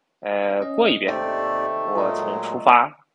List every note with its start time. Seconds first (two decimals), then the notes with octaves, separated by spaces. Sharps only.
0.61 C#4 D#5
1.08 D#2 C3 A3 D#4 C5 D5 G5
1.95 A#2 F#3 G#3 F4 D#5